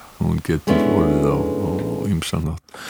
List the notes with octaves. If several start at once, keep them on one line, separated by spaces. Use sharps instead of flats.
G#3 A3 B3 C#4 D4 E4